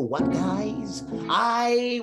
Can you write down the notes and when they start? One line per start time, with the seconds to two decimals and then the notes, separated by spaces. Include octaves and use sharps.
0.18 D2 C3 F3 A#3 C#4
1.11 E3 A3